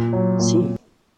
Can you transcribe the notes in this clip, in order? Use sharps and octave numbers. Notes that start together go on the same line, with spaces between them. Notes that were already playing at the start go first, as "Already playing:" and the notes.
Already playing: A#2
F#3
A#2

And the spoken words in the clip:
Sí,